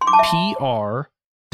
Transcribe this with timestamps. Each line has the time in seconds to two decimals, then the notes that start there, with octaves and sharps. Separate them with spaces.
0.01 C6
0.07 D6
0.13 A5
0.19 E5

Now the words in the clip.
pr